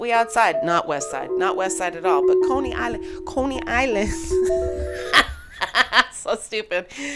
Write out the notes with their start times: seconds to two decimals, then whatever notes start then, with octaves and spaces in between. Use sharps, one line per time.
0.15 A4
0.53 E5
0.91 D5
1.01 A4
1.10 B4
1.22 E4
1.29 F#4
1.48 E4
1.66 E4
2.05 F#4
2.23 F#4
2.41 E4
2.60 E4
2.80 E4
3.55 E4
3.92 E4
4.12 E4
4.31 F#4
4.49 E5
4.62 B4
4.68 D5
4.80 D5
4.87 B4
4.99 B4
5.06 A4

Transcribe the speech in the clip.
We outside. Not West Side. Not West Side at all, but Coney Island. Coney Island. so stupid.